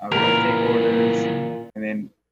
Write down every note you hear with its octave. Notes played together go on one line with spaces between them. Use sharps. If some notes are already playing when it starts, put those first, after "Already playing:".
A#2 C#3 E3 A#4 B4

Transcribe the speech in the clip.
I would like take orders, and then